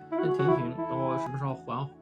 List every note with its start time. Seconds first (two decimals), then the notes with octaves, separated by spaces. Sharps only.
0.12 E4
0.19 F#4
0.39 F#4
0.48 E4
0.78 E4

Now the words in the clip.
先停一停，等我什么时候缓